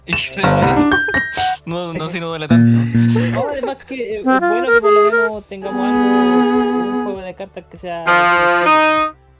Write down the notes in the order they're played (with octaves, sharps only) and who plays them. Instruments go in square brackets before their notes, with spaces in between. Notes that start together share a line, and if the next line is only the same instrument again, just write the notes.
[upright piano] E7
G1
C2
D4
G6
A#6
F#5
[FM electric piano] A#2
A#2
[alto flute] C4
F4
A#4
G#4
A#4
[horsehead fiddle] B3 G#4
[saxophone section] F3
D#4